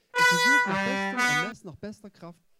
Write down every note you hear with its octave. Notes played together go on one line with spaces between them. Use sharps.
B4
G3
B3